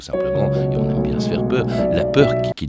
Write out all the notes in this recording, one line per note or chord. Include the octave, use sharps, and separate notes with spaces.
F#3 C#5
C#2
B2
A3
B1
G#3
B2
B1
E5
B1 D5
B1
B1 E5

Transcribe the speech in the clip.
simplement, et on aime bien se faire peur, la peur qui, qui